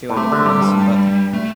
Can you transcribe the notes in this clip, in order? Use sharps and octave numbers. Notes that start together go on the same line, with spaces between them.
A2
C3 A3
D3
C3 G3
G2
A3